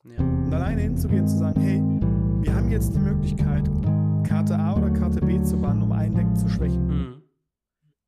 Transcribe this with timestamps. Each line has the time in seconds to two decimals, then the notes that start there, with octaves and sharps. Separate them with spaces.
0.18 F1 E2 C3
0.64 F1 E2 C3
1.10 G2 D#3 G#3 C4
1.55 G2 D#3 G#3 C4
2.01 B1 A2 E3 G3
2.47 B1 A2 E3 G3
2.93 E1 D2 D3 G3
3.38 E1 D2 D3 G3
3.84 G#2 D#3 G#3
4.30 G#2 D#3 G#3
4.75 D#2 D3 F#3 A3
5.21 D#2 D3 F#3 A3
5.67 A1 A2 F3 G#3
6.12 A1 A2 F3 G#3
6.59 C#2 C3 F3